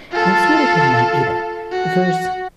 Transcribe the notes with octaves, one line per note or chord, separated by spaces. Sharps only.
F4 A4
F#4